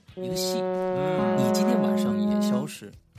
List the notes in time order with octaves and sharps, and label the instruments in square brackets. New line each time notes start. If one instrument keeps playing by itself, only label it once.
[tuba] F#3
[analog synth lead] G#3